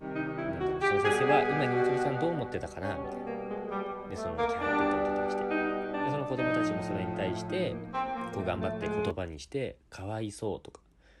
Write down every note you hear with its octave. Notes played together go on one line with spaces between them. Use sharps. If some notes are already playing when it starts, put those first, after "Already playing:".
Already playing: C3 D#3 G3
D#4
E4
F#4
G4
B2 G3 G#4
G#4
G4
F#4
B2 G3 C#4
B3
A#3
G#3
G3
A3
A#3
B2 G3 D4
D#4
D4
A2 F3 D#4
E4
D#4
A#3
C4
A2 F3 A#3
A3
A3
G#3